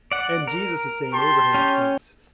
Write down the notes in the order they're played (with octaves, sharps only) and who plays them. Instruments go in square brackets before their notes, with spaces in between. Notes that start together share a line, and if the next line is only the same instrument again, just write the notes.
[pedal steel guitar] D5 F#5
A#4
[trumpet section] G4 A5 C6
[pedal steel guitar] C#4 G5